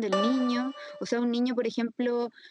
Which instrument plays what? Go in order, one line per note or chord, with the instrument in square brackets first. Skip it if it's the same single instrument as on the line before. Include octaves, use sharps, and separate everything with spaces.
[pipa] D5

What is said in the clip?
del niño. O sea, un niño, por ejemplo,